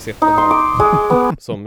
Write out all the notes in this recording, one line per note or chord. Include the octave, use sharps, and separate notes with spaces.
D#4
C6
D6
G#3
B3